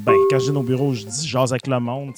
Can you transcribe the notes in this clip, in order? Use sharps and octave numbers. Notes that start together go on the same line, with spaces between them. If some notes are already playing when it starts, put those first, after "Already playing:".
G4